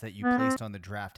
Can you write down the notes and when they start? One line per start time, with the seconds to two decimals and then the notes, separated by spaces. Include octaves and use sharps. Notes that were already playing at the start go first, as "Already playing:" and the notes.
0.22 B3
0.38 C4